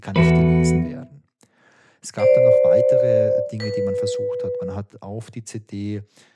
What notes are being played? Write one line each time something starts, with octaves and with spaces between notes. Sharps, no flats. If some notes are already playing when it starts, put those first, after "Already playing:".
E2 F#4 A4 B4
C5 D5
B4